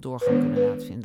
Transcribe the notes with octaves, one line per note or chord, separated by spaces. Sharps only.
B4
D#3 G#3 B3 D4 C5
B4